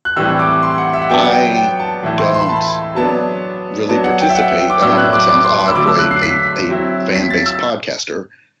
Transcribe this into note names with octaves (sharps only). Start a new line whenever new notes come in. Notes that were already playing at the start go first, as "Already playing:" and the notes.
F#6
A2 E3 G3 C4 E6
D6
C6
F#5
E5
F#5
F#3 B3 D4 G5
F#5
G5
G5
A5
A2 E3 A3 E4
C6
C6
B5
A5
B5
F#3 B3 D4 A5
F#3 B3 D4 A5
F#5
G5
E5
F#5
G5
D6
A2 F#3 B3 D4 E6
F#6
D6
D6
C6
B5
E6
D3 F#3 A3 D6
E6
F#6
C7
B6
F#3 C4 E4
B6
A6
E6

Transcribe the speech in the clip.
I don't really participate, and I know it sounds odd for a, a, a fan based podcaster,